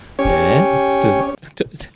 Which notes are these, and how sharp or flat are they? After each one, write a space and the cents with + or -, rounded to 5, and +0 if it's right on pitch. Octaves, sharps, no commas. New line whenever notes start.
C#4 +0 G4 +0 C#5 +0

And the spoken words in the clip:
예. 하여튼 상처,